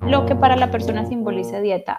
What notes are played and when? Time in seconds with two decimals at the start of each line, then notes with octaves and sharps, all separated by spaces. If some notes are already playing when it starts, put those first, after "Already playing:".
Already playing: F#2 A#2
0.78 A#2
1.21 A#2